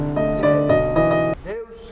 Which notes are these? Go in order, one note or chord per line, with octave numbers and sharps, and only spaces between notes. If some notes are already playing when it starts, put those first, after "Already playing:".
Already playing: C2 D3
A3 D#5
D3 D5
B1 D#5
E3 D#5
D#5